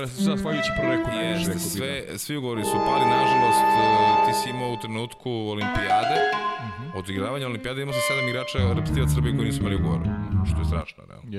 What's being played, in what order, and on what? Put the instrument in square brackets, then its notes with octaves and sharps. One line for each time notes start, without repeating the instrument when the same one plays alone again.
[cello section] G3
E5
E4
F3
[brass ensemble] C2 G#3 A5
[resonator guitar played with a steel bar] B3
E4
F#5
F5
G#4
G#3
[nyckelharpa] C4
D5 C6
[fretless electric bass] F#2
D#3
D2
C#3
G2
E2
G#2
F#2
D#2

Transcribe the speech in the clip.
Jeste. Zahvaljujući prvo reku najviše rekao bi. sve, Da. svi ugovori su pali, nažalost, e, ti si imao u trenutku olimpijade, uh Mhm. -huh. od igravanja olimpijade imao si sedam igrača reprezentativac Srbije koji nisu imali ugovore, uh Mhm. -huh. što je strašno, realno.